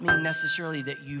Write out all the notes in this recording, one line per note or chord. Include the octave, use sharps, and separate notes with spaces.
G6